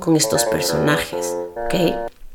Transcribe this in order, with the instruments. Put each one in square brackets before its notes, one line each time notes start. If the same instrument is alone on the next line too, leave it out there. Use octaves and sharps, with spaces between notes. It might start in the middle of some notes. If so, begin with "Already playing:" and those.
[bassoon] A2
A#2
A2
F2
E2
F2
A#2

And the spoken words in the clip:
con estos personajes. ¿ok?